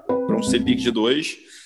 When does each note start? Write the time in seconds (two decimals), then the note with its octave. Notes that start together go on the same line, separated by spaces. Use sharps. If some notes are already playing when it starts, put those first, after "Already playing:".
0.09 C4 B4
0.28 G#3
0.47 C2
0.66 C2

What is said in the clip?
Para um Selic de 2,